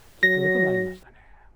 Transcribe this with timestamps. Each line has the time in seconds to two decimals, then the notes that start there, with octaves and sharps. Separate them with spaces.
0.23 F#3 A#6